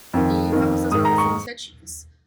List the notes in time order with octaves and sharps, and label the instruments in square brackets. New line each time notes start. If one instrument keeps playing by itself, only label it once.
[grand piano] F2 D#3
F2 D#3
G#2 D#3 D#6
A#5
C#6